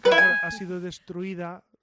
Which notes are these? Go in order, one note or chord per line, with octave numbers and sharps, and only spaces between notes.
B4
E4
G#5